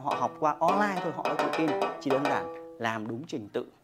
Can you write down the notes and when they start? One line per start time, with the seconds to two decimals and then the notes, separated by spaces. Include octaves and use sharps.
0.11 E3
0.68 D3
0.96 F#3
1.25 E3
1.39 D3
1.53 E3
1.68 G3
1.82 E3
2.10 E3
2.25 E3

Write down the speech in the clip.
Họ học qua online thôi, họ đã tự tin. Chỉ đơn giản làm đúng trình tự,